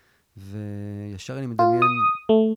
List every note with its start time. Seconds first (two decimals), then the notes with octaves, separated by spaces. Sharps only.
1.59 F4
1.82 D#6
2.29 A3